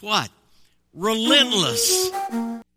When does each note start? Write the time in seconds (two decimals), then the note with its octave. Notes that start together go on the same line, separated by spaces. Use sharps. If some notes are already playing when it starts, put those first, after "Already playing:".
1.25 D#4
1.38 B3
1.64 A#4
1.87 F#4
2.12 G5
2.31 A#3